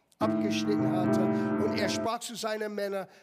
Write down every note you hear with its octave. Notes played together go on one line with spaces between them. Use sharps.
A2 D#3
D#3
C3
A2
A#2 G3
G2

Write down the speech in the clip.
abgeschnitten hatte. Und er sprach zu seinen Männern,